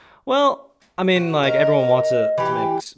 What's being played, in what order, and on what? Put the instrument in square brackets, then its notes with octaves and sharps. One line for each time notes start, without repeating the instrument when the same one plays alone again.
[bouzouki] F#4
[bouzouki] A#4 [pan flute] D#5
[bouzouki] E3 G4